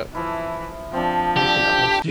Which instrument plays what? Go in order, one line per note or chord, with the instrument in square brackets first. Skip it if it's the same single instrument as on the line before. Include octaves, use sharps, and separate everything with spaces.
[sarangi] E3 [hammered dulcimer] F3 E4
[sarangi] F3 [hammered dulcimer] C4 D4
[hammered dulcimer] D3 C4 D4 [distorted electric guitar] G4